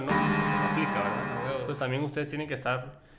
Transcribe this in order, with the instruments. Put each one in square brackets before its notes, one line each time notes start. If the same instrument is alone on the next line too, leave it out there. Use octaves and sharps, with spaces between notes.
[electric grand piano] D#2 D3 G3 G#3 B5 A#6